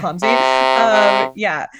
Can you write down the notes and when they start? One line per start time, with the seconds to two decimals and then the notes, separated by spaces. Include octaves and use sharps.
0.23 C3
0.92 C3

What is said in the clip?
clumsy. Um, yeah.